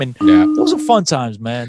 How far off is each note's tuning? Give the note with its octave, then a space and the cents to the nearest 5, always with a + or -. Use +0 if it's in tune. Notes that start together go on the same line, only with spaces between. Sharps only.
D#4 -35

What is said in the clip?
And Yeah. those are fun times, man.